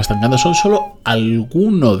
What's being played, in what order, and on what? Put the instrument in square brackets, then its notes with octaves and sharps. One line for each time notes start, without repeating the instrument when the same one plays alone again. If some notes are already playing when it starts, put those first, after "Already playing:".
[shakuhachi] G#5